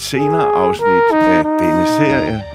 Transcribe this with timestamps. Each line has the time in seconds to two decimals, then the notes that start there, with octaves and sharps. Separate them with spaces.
0.16 G#4
0.80 A#4
1.12 D#4
1.44 D#4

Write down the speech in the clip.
senere afsnit af denne serie,